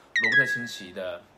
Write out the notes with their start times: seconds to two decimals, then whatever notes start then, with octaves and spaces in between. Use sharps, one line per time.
0.16 A#6
0.24 B6
0.32 G#6